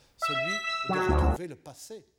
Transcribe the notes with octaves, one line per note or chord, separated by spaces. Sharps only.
E5
B6
E6
F#3
D2
C2